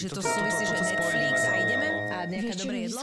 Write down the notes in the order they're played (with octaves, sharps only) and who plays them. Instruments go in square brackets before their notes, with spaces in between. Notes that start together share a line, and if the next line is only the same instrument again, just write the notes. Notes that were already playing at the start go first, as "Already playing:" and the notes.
[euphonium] G#2 [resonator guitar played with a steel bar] A#4 [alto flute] E5 [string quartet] A#6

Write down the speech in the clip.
Čiže to súvisí, že spojenie ma Netflix a ideme a nejaké Vieš dobré jedlo?